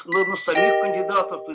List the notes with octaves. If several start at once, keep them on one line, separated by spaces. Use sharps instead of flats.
B6
G4 A#4 D#5 G5 A#6